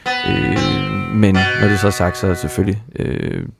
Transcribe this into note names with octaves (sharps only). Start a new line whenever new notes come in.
B3
C4
B2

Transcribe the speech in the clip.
Øh, men når det så er sagt, så selvfølgelig øh,